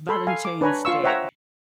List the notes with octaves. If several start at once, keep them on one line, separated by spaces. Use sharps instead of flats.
A4 B5 C6
F5 G#5
D6
D4 B4 C#5 G#5 A#5 B5
F4 F5 C#6 E6
C5 C#5 E5 F#5 G5 A#5